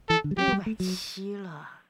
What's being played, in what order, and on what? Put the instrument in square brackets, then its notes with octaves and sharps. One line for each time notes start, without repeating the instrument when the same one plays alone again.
[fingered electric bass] E3 [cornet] A4
[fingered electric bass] D3
G3
[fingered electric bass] F#3 [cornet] G4
[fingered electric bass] F#3
G3
A3
F#3